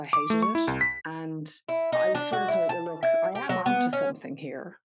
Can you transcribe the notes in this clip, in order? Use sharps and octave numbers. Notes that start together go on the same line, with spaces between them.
D6
A3
C#6
E4
C2
B6
E4
D#4
D4
F#4
E4
A5
E4
G4
F#3
B3
C#4